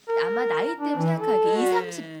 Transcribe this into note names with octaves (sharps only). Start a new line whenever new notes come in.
A#4
D4
E3
A4
F#4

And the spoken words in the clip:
아마 나이대로 생각하기 네, 2, 30대